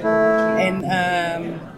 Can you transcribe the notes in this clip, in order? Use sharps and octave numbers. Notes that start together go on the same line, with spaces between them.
A3 E4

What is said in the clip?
En ehm,